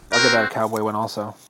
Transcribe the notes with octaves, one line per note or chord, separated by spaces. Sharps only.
F#4 A#4
C4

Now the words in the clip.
I'll give that a Cowboy win also.